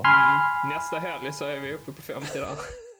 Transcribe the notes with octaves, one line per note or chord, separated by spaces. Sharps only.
G#5 B5 C6 F6